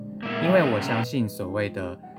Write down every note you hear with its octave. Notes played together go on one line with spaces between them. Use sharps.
A#3 E4
A#2 D3 E3 F3 G3
C4 G4 A4 B4 D#5
F#2 C3
E4 F#4 G5 A#5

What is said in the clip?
因为我相信所谓的